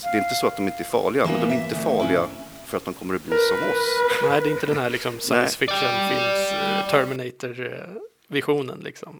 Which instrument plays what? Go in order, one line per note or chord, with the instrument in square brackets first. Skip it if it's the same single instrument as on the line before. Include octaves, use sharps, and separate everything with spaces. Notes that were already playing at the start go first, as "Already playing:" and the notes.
[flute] F5
[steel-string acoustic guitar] E3 A#3 B3 F4
E5
D2
C3 C#4 E4
[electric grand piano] A#4 [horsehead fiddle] B4
[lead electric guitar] D5 G5